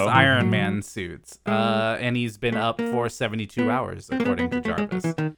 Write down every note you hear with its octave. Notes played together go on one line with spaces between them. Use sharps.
E3
F#3
G#3
A3
A#3
B3
C4
A#3
B3
B3
B3
A3
G#3
F#3
E3
D#3